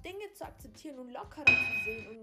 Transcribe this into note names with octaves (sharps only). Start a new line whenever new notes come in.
D#7